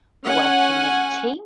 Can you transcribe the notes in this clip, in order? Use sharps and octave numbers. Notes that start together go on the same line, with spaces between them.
C#4 F#5 G#5